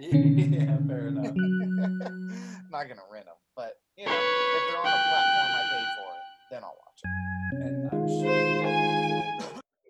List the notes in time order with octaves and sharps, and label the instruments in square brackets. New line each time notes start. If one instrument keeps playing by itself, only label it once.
[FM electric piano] B2 D3 D#3 C#4
F#3 F#6
[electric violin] B4 C#5
G5 F#6
[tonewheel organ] F#2 G#5
C3 C#4
D#3 G#3 F4
[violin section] C5
G#5